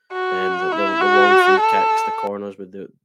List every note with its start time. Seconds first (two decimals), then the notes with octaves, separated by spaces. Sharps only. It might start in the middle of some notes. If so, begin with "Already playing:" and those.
0.12 F#4
0.71 E4
1.01 F#4
1.60 A4